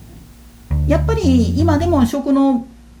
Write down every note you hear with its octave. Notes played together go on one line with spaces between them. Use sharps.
D2
F2
F#2
F1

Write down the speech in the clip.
やっぱり今でも食の